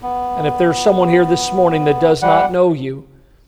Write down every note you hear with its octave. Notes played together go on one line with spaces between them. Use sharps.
B3
G3 F#5